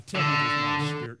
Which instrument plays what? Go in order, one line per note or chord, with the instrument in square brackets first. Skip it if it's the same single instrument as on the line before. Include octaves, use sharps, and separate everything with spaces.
[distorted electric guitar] D3